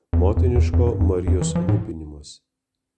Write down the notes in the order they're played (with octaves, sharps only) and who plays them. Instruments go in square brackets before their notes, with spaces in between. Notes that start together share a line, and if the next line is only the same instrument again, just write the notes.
[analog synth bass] F2
E2
F2
E2
F2
G2
F2
F2
E3
F3
A2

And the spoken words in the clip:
motiniško Marijos rūpinimas.